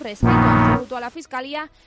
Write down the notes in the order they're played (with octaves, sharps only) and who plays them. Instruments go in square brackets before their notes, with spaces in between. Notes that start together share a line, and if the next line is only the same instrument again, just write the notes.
[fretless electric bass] A#1 A#2 [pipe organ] F#2 D#3 F#3 B3 D#4